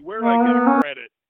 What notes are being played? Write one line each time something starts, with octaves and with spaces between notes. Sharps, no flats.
A#3
B3
C#4